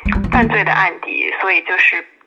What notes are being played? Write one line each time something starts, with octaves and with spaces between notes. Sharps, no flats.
G#3
G3
E3
A#3
D#3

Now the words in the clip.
犯罪的案底，所以就是